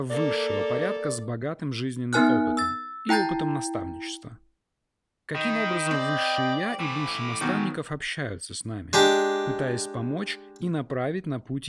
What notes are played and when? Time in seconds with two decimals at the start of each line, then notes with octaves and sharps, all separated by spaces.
0.10 A#3 A4 D5
2.13 B3 D#4 A#4 G#5 F6 F#6
2.57 E6 A6
3.09 E4 G5 A#5 G6 A6
5.35 D#3 D#5 G5 B5
5.91 C4 D5
6.79 E3 A3 B5 D6
7.41 D#3 F#3 B3
8.93 G#3 D4 G4